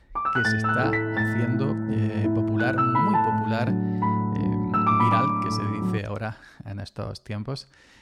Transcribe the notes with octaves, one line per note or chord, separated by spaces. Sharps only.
D6
E6
F#6
A2 A6
E6
F#6
A3 E4
B6
A2 A6
A3 E4
A2
A3 E4
A2 F#6
E6
A3 E4 B5
A5
A2
F#3 D4
A2 B5
F#3 D4
A2 E6
D6
B5
F#3 D4 D6
A2
F#3